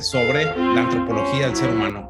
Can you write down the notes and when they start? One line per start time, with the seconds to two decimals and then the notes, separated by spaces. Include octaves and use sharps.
0.14 A4 F5
0.53 C4 F4
1.08 C#4 C5
1.45 F#3 E4